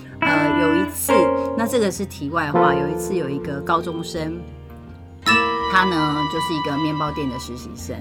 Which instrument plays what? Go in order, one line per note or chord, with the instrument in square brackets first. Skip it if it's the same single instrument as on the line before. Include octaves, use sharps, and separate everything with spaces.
[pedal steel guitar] D4 E4
[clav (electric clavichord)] C#4 A#4 C5
[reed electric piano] F3 A#3 F4 A4 B4
[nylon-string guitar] A#3 E4 [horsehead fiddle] B5 [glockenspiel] D6 A#6 [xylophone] E6 A6 E7